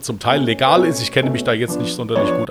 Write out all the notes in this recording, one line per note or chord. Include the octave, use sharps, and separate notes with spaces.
B2 A3 C#4
B4
B2 A3 C#4 C#5
B2 A3 C#4
F3 B3 D4
F3 B3 D4 C#5